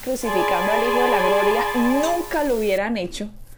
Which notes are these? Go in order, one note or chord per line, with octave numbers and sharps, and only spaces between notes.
G#4 D5 G#5 A5 B5 C6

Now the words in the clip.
crucificando al Hijo de la Gloria, nunca lo hubieran hecho